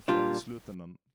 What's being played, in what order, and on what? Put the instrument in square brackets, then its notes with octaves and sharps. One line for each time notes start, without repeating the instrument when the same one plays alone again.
[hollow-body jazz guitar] A#2 G3 D4 F4